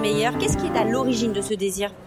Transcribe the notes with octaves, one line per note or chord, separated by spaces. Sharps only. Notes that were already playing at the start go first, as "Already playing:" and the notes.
Already playing: D3 D4
D3
F2
G3
F4
C3 E4